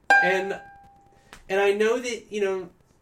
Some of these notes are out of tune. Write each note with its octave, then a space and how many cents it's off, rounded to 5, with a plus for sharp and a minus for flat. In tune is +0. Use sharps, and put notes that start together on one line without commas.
G5 +30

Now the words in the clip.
and and I know that you know